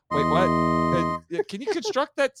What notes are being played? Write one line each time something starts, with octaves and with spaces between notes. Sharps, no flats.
E2 D#5 C6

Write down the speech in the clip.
Wait, what? Uh, uh, can you construct that?